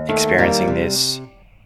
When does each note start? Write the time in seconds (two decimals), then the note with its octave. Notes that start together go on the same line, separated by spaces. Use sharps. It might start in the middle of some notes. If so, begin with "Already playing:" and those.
Already playing: D#2
0.09 D#3 A3
0.38 G3 A#3
0.68 C3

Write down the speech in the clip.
experiencing this